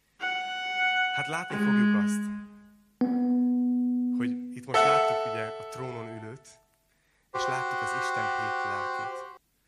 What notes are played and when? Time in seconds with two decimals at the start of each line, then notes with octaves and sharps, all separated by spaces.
0.20 F#5
1.50 G#3
3.01 B3
4.74 A4 E5 F#5
7.34 F#4 G4 C5